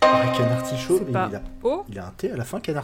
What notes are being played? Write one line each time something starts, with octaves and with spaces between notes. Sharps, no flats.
C4 D#5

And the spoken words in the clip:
Ouais, C'est mais pas- il, a, Oh il a un T à la fin, canard